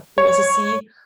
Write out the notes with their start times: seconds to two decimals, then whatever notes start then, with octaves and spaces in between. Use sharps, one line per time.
0.18 C#5